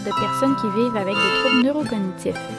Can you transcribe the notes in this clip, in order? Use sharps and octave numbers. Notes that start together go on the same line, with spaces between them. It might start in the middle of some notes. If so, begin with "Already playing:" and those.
B5 E6
A4 B5 D#6 F6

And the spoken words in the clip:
de personnes qui vivent avec des troubles neurocognitifs.